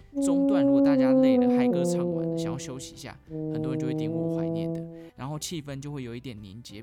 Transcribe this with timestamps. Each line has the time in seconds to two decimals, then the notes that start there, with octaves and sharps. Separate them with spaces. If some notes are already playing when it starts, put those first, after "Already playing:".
0.15 C#4
0.94 C4
1.34 B3
1.72 F3
2.12 E3
3.30 D#3
4.09 E3